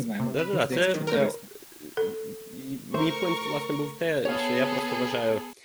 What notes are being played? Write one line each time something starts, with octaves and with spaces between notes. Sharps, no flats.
C3
B4
F#3
D#3
A#4
A4
A3 A#4 C5 C#6
B3 G#4 A4 C#5 F5